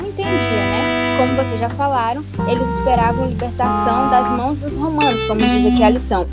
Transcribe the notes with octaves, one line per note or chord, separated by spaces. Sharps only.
B3 E4
F3 G3 A#4
D#3 F3 G3
G#3 F4 G#4
A4
B3 F#5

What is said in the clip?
entendia, né? Como vocês já falaram, eles esperavam libertação das mãos dos romanos, como diz aqui a lição,